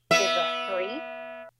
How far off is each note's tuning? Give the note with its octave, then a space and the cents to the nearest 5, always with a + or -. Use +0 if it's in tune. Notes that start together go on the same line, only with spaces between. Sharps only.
B3 -20 E5 +0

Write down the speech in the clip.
is a three